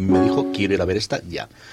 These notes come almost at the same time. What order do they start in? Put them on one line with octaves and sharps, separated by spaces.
C#4 F#4 C#5